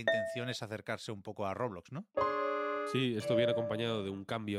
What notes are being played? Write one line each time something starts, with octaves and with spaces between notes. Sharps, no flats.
E5
D4 G#4 C#5 C6
D3 E3 D5